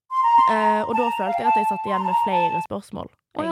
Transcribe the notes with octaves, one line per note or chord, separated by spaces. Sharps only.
C6
A#5
C6
A#5
A5
A#5
F5
G5
A5
C6
A#5
A5
A#5
A5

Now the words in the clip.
uh, og da følte jeg at jeg satt igjen med flere spørsmål, Å, ja.